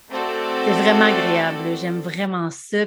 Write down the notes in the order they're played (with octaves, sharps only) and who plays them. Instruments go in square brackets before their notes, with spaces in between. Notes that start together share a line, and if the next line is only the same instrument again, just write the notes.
[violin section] A3 C4 F#4 A4 D5 A5